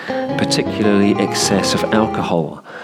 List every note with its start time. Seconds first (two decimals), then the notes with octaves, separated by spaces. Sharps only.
0.10 C4
0.28 C#2 C#3 E3 C#4
0.65 G2 G3 A#3 E4
0.84 F4
1.03 A#2 G#3 F4
1.16 G4
1.28 G#4
1.36 F4
1.40 F2 C3 E3 A#3 G4
1.58 C5
1.78 E2 E3 G#3 G#4
1.86 G4
1.95 F4
2.03 G4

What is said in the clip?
particularly excess of alcohol,